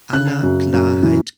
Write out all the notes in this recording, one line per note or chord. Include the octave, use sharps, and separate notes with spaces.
C#3 F#6
F#2
F#2
E3